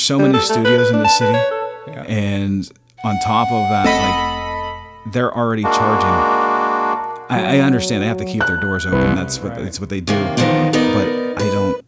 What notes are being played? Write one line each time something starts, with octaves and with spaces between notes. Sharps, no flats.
G3
A4
A3
B4
B4
D4
A5
B4
C#5
A4
F#5
F1 A3 C4 A4 D#5 B5
G#3 A#3 D4 F#4
F#3
F#6
C2 B4
D#2 C3 A#3
E2 D#3 F3 B3 C4 D4
B3 D#4 A#4 D5
B4